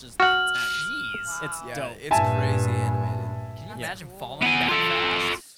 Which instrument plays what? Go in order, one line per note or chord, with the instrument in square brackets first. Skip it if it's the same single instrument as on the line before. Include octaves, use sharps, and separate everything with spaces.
[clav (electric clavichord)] F#4 F#5 [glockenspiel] F6 F#7
[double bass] G2 A#2 [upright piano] E5 G#5 A5
[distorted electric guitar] B3 G#5
F4 A4